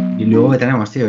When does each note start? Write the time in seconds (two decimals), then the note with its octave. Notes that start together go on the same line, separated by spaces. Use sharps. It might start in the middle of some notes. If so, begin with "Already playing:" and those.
Already playing: F#3 B3
0.33 D4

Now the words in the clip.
Y luego que tenemos, tío.